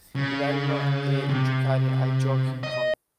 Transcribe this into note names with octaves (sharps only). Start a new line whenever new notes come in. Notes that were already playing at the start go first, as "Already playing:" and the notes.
C#3
C3
D#5